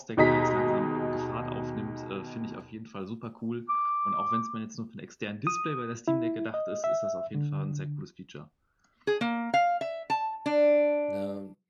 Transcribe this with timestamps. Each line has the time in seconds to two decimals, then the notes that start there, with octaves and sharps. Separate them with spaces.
0.17 D#2 B2 D#4 G#4 A#5 B6
3.69 D6
5.47 D#6
6.08 E4
6.54 D#5
6.84 E5
7.35 D3
9.07 G#4
9.21 A#3
9.54 F5
9.81 E5
10.10 A5
10.46 D4